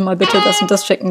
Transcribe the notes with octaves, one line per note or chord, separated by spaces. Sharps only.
F#4
A#4
G#4